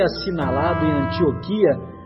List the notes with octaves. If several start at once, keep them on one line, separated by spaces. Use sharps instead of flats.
F2 G#2 E4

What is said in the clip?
assinalado em Antioquia